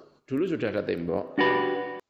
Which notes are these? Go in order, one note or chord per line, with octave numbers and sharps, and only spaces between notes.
D4 F#4 G4 B4